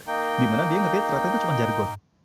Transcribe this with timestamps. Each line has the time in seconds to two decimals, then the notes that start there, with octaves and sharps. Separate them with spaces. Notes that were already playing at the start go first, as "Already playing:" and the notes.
0.07 A#3 D#4 G5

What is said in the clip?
ya. Di mana dia ngerti ternyata itu cuma jargon,